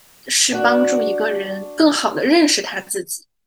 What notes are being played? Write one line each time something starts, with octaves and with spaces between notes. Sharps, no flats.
D4 F#4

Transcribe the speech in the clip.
是帮助一个人更好的认识他自己。